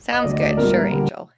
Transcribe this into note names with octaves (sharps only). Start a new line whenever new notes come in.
D#5
D2 D3 G#3 D5
D5
A#1 A#2 G3 A#4
D3 G3 A#3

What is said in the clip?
Sounds good. Sure, Angel.